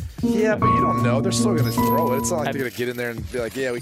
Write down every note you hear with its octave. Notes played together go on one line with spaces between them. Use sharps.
A#3
A#3
A#2 C#6
A#2
A#2
A#2
A#3
A#2
A#3 B5